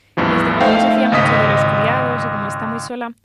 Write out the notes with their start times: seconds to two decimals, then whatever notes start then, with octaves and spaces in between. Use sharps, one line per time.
0.17 A1 E2 G2 E3 F3
0.60 A3 D#4 C5 E5 F5 G5
1.12 G#1 C#2 D#5 D#6 B6